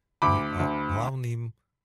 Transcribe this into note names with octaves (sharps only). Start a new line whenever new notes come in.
D2 B5 D6
D2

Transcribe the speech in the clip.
Hej. A hlavným